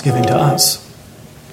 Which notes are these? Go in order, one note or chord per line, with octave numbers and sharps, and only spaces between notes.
A2 C#3 F3 B3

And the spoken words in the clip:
giving to us.